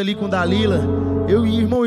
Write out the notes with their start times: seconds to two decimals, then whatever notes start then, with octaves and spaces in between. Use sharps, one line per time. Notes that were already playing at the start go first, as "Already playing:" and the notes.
0.11 F#1 F#2 C#3 A3
0.43 B3
0.74 A3
1.06 A3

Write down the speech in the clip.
ali com Dalila, eu e irmão,